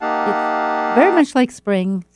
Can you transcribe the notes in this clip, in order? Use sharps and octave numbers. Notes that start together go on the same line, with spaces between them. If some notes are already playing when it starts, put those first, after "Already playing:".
A#3 D#4 G4 F5 F#5 A5